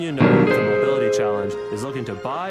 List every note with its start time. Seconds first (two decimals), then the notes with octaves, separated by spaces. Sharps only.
0.20 B2 D#3 F#3 G3 D4 A#4
0.47 G#4 C5